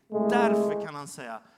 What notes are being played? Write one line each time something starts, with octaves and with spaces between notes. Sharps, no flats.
C2 G#3 A3